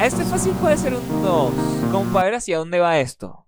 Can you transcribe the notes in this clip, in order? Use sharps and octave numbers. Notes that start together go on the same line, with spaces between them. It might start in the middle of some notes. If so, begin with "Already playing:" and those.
Already playing: C2
A#2 F#3
C2
A#2 F#3
C3
D#3 A#3 D#4
C3
D#3 A#3 D#4
A#2
F#3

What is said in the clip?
A- Este fácil puede ser un 2, como para ver hacia dónde va esto.